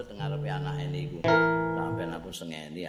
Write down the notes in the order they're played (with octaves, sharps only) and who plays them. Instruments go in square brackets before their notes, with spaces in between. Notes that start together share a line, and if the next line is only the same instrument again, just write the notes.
[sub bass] D3
[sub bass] A2 [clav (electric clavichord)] E3 A#4